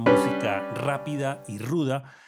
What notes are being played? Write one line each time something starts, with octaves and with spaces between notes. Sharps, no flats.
G3 C#4 D4 B4